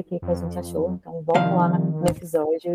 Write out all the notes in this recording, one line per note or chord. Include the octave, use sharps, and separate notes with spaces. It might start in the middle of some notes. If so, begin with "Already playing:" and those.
F2
C2 D#3 F3 F5